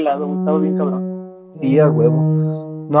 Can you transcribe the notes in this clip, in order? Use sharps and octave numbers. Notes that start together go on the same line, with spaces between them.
F#3
D#3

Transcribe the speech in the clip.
lado, güey. Estaba bien cabrón. Sí, a huevo. No,